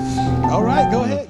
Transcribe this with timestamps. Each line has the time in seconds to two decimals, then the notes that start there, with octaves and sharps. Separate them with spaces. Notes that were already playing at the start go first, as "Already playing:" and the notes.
Already playing: C3 G5
0.09 E1
0.17 G5
0.26 E1
0.43 B2 A5
0.61 F#3
0.77 G5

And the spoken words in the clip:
All right, Mm. go ahead.